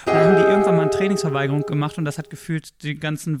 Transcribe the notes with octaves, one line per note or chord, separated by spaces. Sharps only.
G4 G#4 D#5 E5 F#5 G5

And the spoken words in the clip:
Und dann haben die irgendwann mal eine Trainingsverweigerung gemacht und das hat gefühlt den ganzen